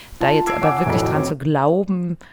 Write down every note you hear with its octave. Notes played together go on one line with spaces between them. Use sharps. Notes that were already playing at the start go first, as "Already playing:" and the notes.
F4 A5
E6 G#6 C7 D7
C#5 F#5 G#5 D6
F1 A2 F#4 A4 D#5 B5
C4 C#5